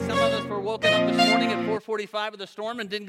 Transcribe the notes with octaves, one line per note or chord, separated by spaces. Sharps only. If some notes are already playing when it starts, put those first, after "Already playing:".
Already playing: F2 C3 F#3 A#3 C#4
C#5
A#2 F3 C4 D#5
F5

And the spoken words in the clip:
Some of us were woken up this morning at 4:45 with a storm and didn't